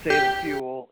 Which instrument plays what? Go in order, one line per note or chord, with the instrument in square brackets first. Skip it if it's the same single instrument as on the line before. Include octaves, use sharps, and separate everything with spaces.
[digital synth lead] G4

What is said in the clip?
saving fuel